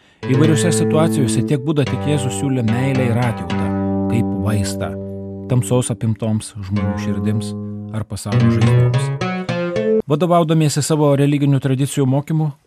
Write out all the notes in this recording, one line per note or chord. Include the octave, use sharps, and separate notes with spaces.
A2
A#2
A2
G2
G2
G#2
G2
G2
G#2
B2
A#2
A#2
B2
C#3
F#3
F3
A3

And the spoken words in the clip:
Įvairiose situacijose tiek Buda, tiek Jėzus siūlė meilę ir atjautą, kaip vaistą tamsos apimtoms žmonių širdims ar pasaulio žaizdoms. Vadovaudamiesi savo religinių tradicijų mokymu,